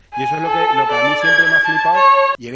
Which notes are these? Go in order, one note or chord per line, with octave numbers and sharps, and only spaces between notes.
G#5
A4
D5
G#6
A5
C#5